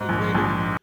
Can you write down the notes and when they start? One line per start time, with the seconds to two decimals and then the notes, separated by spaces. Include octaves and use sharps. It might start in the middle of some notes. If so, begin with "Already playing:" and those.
Already playing: G#2
0.09 A#1
0.35 A#1